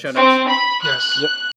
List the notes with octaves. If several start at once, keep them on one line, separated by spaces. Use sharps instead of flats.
C4
B5
F#6